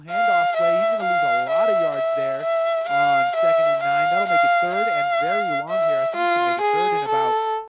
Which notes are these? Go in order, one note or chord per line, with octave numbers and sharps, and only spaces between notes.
F5
E5
F5
E5
E5
E5
F5
E5
F5
F5
F5
E5
F4
G#4
A4